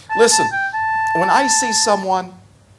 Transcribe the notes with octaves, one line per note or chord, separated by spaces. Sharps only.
A5
A5
G5
A5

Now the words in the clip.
Listen, when I see someone